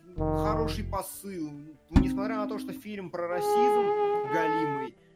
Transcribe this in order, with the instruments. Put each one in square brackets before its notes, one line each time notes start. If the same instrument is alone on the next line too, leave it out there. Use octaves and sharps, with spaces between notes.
[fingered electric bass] F1 [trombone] D#3
[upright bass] C4 D#4
[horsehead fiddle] G#4
A4